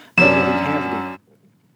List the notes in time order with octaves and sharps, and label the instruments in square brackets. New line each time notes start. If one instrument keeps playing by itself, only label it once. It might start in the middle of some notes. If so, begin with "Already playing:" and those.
[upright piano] F#2 C#4 D4 [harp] E7